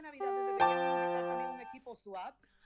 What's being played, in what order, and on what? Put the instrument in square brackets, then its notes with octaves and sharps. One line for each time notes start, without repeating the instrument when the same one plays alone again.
[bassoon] G4
[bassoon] F3 [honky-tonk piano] G5 A5 D6